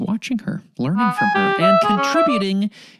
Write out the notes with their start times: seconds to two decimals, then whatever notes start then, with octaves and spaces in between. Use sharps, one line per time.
0.98 B3
1.18 G#5
1.35 G4
1.62 E5
1.84 G#4
1.97 C#4
2.14 E5
2.29 D5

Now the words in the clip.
watching her, learning from her, and contributing